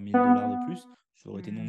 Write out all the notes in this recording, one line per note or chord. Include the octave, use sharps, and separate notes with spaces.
B3